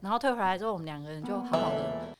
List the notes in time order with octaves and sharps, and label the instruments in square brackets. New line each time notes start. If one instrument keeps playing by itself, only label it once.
[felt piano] A#3 B3
[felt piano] E1 A#2 A4 [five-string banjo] E3 E5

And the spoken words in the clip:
然后退回来之后，我们两个人就好好的